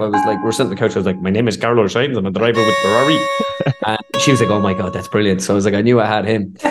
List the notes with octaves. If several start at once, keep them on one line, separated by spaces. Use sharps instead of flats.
C#4 D4 G#5 C6
C#5 A#6
C#5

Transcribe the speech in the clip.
I was like, we're sitting on the couch. I was like, my name is Carlos Sainz. I'm a driver with Ferrari. And she was like, oh my god, that's brilliant. So I was like, I knew I had him.